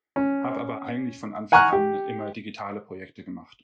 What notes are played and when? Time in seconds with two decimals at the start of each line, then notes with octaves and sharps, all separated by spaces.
0.16 C#4
1.52 F#5 G#5 A#5 C#6 F6 F#6
1.73 G4